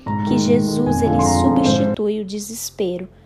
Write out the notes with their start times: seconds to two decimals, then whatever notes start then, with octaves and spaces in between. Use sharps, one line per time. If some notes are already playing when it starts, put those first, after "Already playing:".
0.06 G#2 A#5
0.27 D#3 G#3
0.46 G#2
0.67 D#3 G#3
0.86 F1 G#5
1.06 F2 D3 F3 G#3
1.19 C6
1.26 F1 A#5
1.45 F2 D3 F3 G#3
1.65 G#2 C5